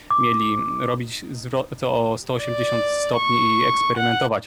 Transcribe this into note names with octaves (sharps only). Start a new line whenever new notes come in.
D6
D5
C#6
F#5